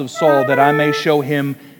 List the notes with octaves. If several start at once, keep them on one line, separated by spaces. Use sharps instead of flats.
E5
D#4
D#5
B4
A4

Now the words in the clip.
of Saul that I may show him